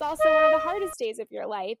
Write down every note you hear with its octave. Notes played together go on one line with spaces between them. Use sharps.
D#5